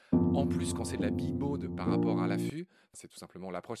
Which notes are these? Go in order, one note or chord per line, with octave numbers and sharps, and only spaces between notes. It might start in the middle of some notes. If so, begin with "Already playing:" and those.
G1 F2 F3
G1 F2 F3
A#2 F3 D4 A#4